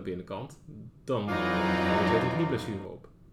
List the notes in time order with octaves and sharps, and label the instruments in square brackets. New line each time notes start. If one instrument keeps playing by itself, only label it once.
[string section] F2 F#3 D#4 [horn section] E3 F4 D5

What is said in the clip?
binnenkant, dan loop je voor je het weet een knieblessure op.